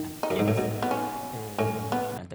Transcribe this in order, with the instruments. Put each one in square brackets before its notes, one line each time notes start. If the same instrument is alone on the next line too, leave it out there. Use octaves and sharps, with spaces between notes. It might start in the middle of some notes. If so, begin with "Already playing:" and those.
Already playing: [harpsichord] D#3
[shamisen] D#4
[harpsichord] F#2
G#2
A2
B2
[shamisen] B3
C#4
[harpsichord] A2 [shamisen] C#4
[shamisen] B3